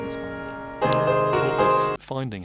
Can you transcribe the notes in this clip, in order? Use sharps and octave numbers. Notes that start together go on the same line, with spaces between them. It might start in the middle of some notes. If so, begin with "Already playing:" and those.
Already playing: A#2 G#3 C#4 A#4
C3 D#3 G#3 D#4 G#4 C5
G#4 C5
F#4 A#4
G#4 C5